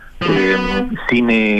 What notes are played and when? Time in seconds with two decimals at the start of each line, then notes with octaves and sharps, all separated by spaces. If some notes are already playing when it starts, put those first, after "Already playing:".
0.22 F3
0.29 E3
0.36 B3